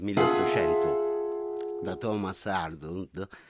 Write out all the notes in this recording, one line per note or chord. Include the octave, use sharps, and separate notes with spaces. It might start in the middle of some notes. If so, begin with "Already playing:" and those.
F4 G#4 A4 E5 F#5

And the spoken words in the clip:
1800 da Thomas Arnold